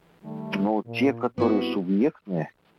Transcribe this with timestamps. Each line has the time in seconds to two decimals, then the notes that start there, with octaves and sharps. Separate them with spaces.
0.24 D#3 G3 A3
0.87 A#2
1.38 G2 B3 C4 E4 F#4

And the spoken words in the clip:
Ну, те, которые субъектные,